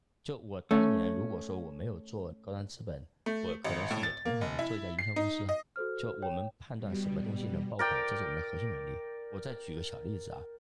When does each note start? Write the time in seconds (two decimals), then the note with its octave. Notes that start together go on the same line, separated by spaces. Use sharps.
0.71 A3 C#4
3.26 A3
3.65 G#1
3.90 A2
4.03 A6
4.25 A#3
4.41 F1
4.59 E4
4.99 C7
5.16 D#4
5.49 D#5
5.76 F#4 A4 C5 F6
6.22 C#5 G5
6.77 B2 G3
7.79 A#4 D5 G5